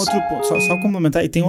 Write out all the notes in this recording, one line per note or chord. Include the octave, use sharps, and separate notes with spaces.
F5 G#5
G#4 A#5
F#3 D#7